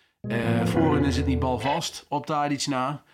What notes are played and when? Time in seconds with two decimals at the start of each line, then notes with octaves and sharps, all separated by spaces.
0.24 B2 G#3
0.43 A2 F3 A#3 B3
0.74 F#2 B2 B3 C#4 F4 B4
1.01 E2 D3
1.60 C5 E5 F#5 G#5 A5 B5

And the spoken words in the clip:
Eh voorin is het niet balvast op Tadic na.